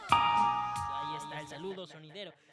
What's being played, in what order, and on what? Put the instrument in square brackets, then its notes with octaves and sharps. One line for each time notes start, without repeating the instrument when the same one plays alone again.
[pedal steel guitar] G#5 A#5 D6 D#6